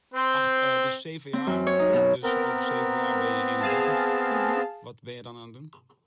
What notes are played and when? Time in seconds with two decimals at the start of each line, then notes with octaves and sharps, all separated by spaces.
0.14 C4 C5
1.33 C4
1.47 F#2
1.67 C#5
1.79 D#4
1.93 B2
2.23 B3 C4 A#4
3.60 G#4 F5 A5